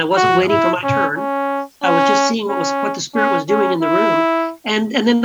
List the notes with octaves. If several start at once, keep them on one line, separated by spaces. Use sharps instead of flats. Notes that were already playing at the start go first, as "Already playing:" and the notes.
F#4
E4
C#4
C#4
C#4
C#4
C#4
C#4
E4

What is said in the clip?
I wasn't waiting for my turn. I was just seeing what was what the spirit was doing in the room. And and then